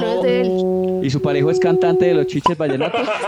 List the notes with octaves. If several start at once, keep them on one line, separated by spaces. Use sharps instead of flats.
F#3
F#4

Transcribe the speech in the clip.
pantalones de él. ¿Y su parejo es cantante de los chiches vallenatos?